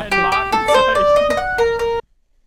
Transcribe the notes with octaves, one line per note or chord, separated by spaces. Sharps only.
G4
G4
A4
D5
C5
D5
D#5
D#5
F#5
A#4
A#4